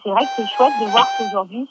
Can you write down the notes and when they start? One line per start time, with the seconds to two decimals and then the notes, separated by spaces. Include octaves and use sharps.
0.21 G5
0.54 G#5
0.89 G5